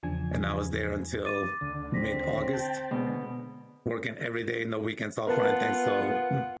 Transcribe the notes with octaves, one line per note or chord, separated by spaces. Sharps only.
E2 C#3 F3 D4 G#5 G#6
D6 A6 D#7
D2 D3
C4 A#6 B6
G5 A5
B2 D3 G#3
B3 F4 A#4 B4 F#5 A5